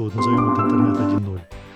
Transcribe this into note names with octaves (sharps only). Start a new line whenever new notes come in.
B3 C6
G2
D6
G2
E6
B3
G2
D4